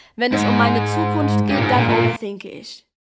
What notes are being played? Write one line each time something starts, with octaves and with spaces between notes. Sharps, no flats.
G#2
G2
A#2
G#2
A#2
A#2